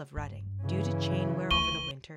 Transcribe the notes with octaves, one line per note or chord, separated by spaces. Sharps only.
G2
C#3 E3
D2 C#6 D#7 G7